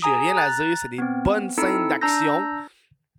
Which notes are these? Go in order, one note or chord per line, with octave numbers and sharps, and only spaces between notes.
G#4 G#5 A#5 D#6
A#5 F#6 A6
B3 C4
C4 D#4 E4 A4 E6 C#7
D4 A#5 E6 G6 A#6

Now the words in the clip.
j'ai rien à dire. C'est des bonnes scènes d'action.